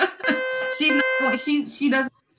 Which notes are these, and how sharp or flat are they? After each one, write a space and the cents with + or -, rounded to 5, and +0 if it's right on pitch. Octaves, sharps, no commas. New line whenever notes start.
C5 -20
C5 -10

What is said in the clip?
she's not going. She she doesn't